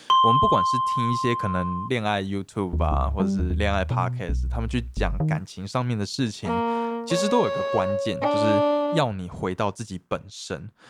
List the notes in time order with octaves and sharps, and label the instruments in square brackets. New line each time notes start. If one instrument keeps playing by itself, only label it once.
[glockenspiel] C6 G7
[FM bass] D#2
C#2
G3
D#2
D#2
B2
B1
G1
D#3
[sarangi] A#3
C#5
D4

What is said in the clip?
我们不管是听一些可能恋爱 YouTube 啊，或者是恋爱 Podcast，他们去讲感情上面的事情，其实都有一个关键，就是。要你回到自己本身，